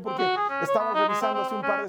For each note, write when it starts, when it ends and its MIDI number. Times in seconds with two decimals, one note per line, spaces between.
0.06 0.16 60
0.18 0.33 66
0.37 0.45 68
0.49 0.63 61
0.67 0.77 73
0.78 0.90 59
0.94 1.06 63
1.08 1.20 56
1.21 1.33 60
1.34 1.49 60
1.49 1.59 60
1.63 1.80 61